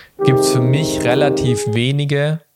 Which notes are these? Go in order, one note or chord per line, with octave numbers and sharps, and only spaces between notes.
F2 C3 D#3 G#3 C4 G4
G4
G#4